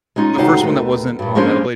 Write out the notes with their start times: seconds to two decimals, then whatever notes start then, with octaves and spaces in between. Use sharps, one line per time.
0.16 G#3 C#4 D#4 F4
0.38 D2 C3 D#4 F5 F#5
0.63 D#2 A3 B4
1.19 G2 A#2
1.35 F3 G#3 A#3 C#4 D4 C5